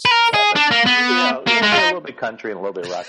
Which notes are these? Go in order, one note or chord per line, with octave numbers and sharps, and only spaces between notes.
B4
A#4
G#4
D4
A#3
B3
A#3
G#3
F4
D#4